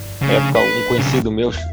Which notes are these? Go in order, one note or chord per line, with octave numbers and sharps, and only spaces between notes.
C#3
B4
B1 C#3